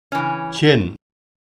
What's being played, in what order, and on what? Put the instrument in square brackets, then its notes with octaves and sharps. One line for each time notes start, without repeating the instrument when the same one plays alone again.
[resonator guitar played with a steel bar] C#4
E3
C#3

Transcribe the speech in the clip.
เช่น